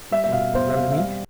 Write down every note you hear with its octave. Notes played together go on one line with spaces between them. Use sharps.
G3 E5
E5
B2 F5
E2 C5
E5
C4 F5
E5
G3 F5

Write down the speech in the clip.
bueno, por hablar de mí,